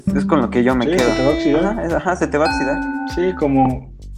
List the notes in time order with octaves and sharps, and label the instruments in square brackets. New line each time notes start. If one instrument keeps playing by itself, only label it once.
[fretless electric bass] G3
[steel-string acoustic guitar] E4
[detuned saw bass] C4
[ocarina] C#4 [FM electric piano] G5 [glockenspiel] A5 F#6